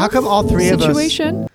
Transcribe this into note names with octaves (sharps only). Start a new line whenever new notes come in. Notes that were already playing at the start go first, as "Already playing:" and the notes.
A4
F#1 E2 C3 A4
A2 E3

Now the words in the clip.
how come all three of us situation?